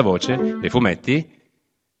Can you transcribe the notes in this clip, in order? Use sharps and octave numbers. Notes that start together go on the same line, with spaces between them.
C4
F#4
A3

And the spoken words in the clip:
voce, nei fumetti,